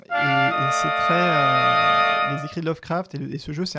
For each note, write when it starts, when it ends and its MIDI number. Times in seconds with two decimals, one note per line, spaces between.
0.11 0.47 62
0.11 0.47 77
0.50 2.59 57
0.50 2.59 74
0.50 2.59 75
0.50 2.59 77
0.50 2.59 87